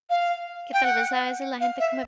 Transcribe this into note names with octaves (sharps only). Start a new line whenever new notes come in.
F5
G5
F#5
F5
E5